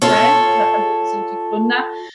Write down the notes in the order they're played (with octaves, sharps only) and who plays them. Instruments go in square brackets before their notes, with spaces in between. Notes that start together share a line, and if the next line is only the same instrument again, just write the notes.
[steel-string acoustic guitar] F4 A4 C#5